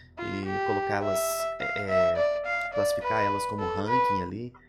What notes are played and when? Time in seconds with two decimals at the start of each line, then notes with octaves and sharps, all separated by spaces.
0.18 F4
0.46 G4
1.04 E5
1.60 F5
1.89 E5
2.17 D5
2.46 F5
2.74 D5
3.03 B4
3.59 A4
3.88 B4